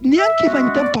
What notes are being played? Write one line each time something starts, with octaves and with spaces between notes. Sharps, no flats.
E5
G#3 B3 C#4 F#4
D5